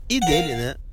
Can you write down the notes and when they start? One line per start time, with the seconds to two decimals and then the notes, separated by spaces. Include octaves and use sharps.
0.22 F#5
0.27 A#4
0.32 F5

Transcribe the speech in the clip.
E dele, né?